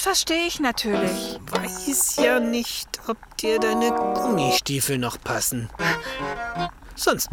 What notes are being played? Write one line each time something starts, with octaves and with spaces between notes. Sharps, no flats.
G3 A#3 B3 E4
F#3 G#4 B5
D4 A4 B4 C5 D#5
D#4
F#4
A#5
A#3
G3
C#5
B3
F#3
D#3 E3 G3
A#4
C4
C#3 F#3
A#3
E2 F4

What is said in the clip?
verstehe ich natürlich. Weiß ja nicht, ob dir deine Gummistiefel noch passen. Sonst